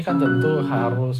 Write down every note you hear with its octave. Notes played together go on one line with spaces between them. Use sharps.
C#3 E6
F#3 F#6
F#3
C#3
F#3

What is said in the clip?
kan tentu harus